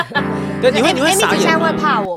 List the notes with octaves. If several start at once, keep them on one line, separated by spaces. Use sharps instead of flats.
F2 D3 G3
E3 G3 A#3 D#4 G#4